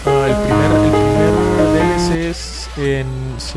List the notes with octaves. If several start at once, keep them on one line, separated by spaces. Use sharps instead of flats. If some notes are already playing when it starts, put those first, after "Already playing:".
G#4
G#3
G#2
D#4
G#4
G#3
G#2
D#4
F3